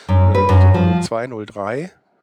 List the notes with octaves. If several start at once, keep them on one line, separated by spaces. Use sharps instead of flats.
F#2
B4
F#2
F3